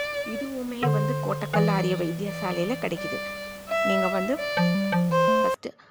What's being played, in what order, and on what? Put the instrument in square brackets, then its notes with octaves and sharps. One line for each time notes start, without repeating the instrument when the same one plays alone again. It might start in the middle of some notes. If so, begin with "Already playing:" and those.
Already playing: [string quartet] D5
[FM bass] D3 [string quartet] C5
[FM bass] E3 [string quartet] D5
[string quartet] D5
[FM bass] G3 [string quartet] D5
[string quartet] E5
D5
[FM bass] F3
G3
F3
[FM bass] E3 [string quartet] C5
[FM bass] A3